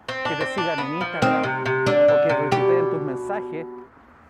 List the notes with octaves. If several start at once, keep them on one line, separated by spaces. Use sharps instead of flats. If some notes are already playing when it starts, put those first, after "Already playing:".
C4
D4
C4
D4
B3
F3
D#3 C4
C3
C3
D3 D4
D3
C3
B2 G4